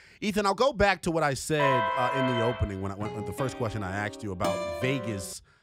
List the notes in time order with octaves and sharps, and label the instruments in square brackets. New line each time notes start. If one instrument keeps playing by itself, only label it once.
[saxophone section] D#2 D3 C5 [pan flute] E5 [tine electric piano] B5 C6
[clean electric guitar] B1 F2 G#4
C#4 D#4 G4
[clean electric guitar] E4 F4 [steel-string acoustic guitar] D5
[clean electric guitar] F#3 G3 C5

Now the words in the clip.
Ethan, I'll go back to what I said uh, in the opening when, I, when the first question I asked you about Vegas